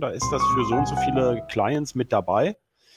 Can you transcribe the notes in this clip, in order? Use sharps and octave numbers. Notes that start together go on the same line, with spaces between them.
C2 C6
D#6
C#6
C3
C6
F#5
C2 G#5
F#5
D#3
E5